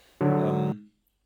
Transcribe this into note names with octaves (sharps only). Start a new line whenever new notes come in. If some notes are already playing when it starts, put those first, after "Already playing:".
D3 F#3